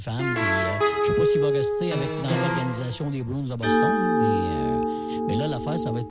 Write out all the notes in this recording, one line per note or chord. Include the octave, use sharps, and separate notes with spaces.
F4
A3 E4
G#4
D#3
E3 F3 A#3
A#3 D#4 G4 A4 G#5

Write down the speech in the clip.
femme. Puis, euh, je sais pas s'il va rester avec dans l'organisation des Bruins de Boston, là, mais euh, mais là l'affaire, ça va être